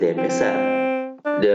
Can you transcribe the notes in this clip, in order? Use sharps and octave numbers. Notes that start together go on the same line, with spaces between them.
C4
C4
D4